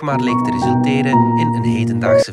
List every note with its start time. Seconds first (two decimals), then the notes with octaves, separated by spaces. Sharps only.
0.11 B2 A#5
0.28 C#6
0.45 A#5
0.62 B2 G5
1.12 A#2 A#5
1.62 A#2
2.06 C#5